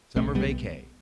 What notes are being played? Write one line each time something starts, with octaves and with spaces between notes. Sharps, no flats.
B1 A3 C4
G3 B3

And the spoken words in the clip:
Summer vacay.